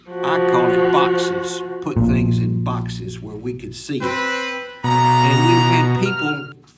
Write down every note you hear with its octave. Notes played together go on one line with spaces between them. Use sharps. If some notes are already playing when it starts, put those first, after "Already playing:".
F3 F#4
A#1 A#2
C4 B4
B2 A#5
F6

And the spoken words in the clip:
I call it boxes, put things in boxes where we could see it. And we've had people